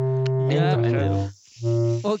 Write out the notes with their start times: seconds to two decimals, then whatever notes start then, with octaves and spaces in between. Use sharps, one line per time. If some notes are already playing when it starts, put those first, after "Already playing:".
Already playing: C3
0.51 D3
0.76 A#2
0.99 G2
1.59 A#2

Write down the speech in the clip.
Ya, Entra, o sea, pero- Ok.